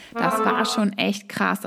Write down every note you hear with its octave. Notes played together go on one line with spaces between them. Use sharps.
A#3
C4
A3
A4
B3